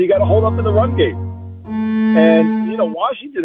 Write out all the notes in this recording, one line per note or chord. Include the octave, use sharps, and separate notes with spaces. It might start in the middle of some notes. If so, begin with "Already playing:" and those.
F#2 A#3
A3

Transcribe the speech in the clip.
you got to hold up in the run game. And you know, Washington